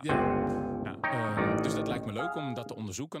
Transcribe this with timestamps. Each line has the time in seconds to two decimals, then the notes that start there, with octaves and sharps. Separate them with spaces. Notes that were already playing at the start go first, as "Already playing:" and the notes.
0.09 G1 C#2 C4 F#5 G#5
1.03 D#4 C#5 G5 A#5
1.37 A1 D#3 D#4 D5
2.19 G#4 F5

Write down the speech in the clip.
ja. Ja. Um, dus dat lijkt me leuk om dat te onderzoeken.